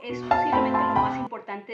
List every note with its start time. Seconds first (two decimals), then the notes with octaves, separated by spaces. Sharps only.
0.09 B2
0.31 F5 A5
0.52 A3 C4 G5 B5
0.74 A5 C6
0.96 C3 G5 B5